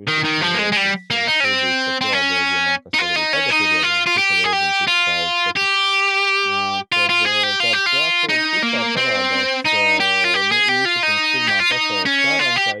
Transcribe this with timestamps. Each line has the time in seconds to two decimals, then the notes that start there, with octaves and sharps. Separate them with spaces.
0.08 D#3
0.25 D#3
0.42 F3
0.55 A#3
0.59 G#3
0.72 G#3
0.77 G3
1.11 A#3
1.28 D#4
1.40 C#4
1.45 C4
2.01 C4
2.13 C#4
2.94 D#4
2.98 F4
3.16 D#4
3.33 C#4
3.51 D#4
3.84 F4
4.07 F4
4.18 G4
4.44 G#4
4.53 G4
4.87 F4
5.56 G4
6.92 F4
7.09 F4
7.26 G#4
7.43 G4
7.60 F4
7.73 G4
7.86 F4
8.29 D#4
8.63 A#3
8.97 C4
9.66 D#4
10.00 G4
10.24 F4
10.34 G4
10.51 G#4
10.68 G4
10.85 F4
11.03 D#4
11.47 G4
11.59 F4
11.71 D#4
12.05 C#4
12.39 F4
12.56 G4